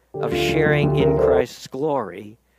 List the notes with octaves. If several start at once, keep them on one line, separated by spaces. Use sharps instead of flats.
D3 G4
D2 F4
D2
D2
D2 G4
D2 A#4
D3 C5